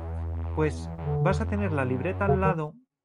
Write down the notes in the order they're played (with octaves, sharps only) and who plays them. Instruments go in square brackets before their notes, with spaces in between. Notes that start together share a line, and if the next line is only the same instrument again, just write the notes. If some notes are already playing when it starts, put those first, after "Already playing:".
Already playing: [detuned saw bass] E2
[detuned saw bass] E2 [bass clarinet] D3
[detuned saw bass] E2
F2
G2
F#2
[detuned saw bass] E2 [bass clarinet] C#3
[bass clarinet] D#3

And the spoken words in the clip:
Pues vas a tener la libreta al lado